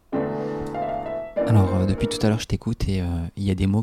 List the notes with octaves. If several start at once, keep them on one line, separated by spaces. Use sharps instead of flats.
E1 E2 D3 A3 D4 G5
F5
E5
F5
E5
G2 E3 A#3 D5
A#4
C5
A#4